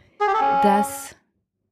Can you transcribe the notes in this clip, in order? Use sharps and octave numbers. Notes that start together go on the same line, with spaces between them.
G#4
G4
A4
C#4